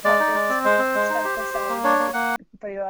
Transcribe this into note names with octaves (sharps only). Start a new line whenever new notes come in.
G#3 D5
D#4
G#3
C4
G#3 C5
C4
G#3
D#4
G4
G4
G4
A#3
D4 C#5
A#3
A#3 F#5